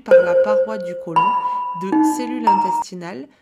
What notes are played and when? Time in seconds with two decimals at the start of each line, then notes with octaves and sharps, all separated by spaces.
0.11 C5
1.16 B5
1.92 D#4
2.47 A#5